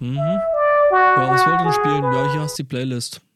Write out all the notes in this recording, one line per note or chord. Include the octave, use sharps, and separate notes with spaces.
E5
D5
F#4
F#4
G#4
B4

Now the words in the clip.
Mhm. Ja, was wollt ihr denn spielen? Ja, hier hast du die Playlist.